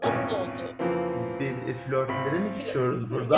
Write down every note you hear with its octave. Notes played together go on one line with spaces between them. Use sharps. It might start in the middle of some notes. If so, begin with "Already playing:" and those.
G#1 E2 A#2 C#4 G5 G#5
F2 C#3 E3 F3 A#3 C4
G#1 C4 B5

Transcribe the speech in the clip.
Nasıl Evet. oldu? Bir, e, flörtlere mi Flört- geçiyoruz burada?